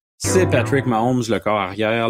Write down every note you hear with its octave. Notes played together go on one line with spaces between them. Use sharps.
G2 E3 G3 C4 F#4 B4
A2